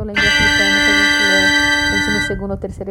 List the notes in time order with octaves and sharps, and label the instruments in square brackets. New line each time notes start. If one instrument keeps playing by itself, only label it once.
[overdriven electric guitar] D4 [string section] G6 B6